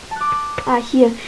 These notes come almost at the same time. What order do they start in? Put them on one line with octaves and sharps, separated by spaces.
A5 F#6 D6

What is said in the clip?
Ah, hier.